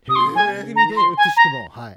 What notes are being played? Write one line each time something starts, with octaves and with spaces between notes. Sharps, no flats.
D#6
C6
G#5
A#5
C6
G#5
A#5